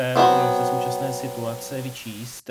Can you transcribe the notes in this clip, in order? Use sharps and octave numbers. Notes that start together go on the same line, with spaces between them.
F#3 A3 B3 C4